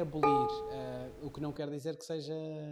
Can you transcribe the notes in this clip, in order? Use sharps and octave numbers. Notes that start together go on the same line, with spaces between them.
A4 G#5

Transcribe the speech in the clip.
abolir. Uh, o que não quer dizer que seja